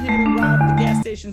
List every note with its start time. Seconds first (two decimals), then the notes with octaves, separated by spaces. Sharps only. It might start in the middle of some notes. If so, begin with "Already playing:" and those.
Already playing: E2
0.09 A3
0.26 D4
0.43 D3
0.61 E2
0.77 A3